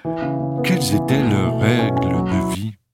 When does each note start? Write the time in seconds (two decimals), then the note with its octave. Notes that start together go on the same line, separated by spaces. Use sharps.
0.05 E3
0.22 C#3
0.40 C#3
0.57 B3
0.75 B3
0.92 E3
1.09 A3
1.27 B2
1.45 A3
1.61 B2
1.79 C#4
1.96 C#4
2.14 F#3
2.31 E4